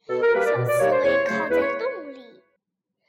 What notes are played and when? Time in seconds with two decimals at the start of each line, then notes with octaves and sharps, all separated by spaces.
0.10 B2 A4
0.22 A#4
0.34 G3 A#3 B4
0.45 D5
0.57 B2
0.69 D5
0.79 G3 A#3 C#5
0.91 C5
1.04 E2 C#5
1.26 C#3 F#3 A3 C5
1.50 E2 B4
1.61 C#5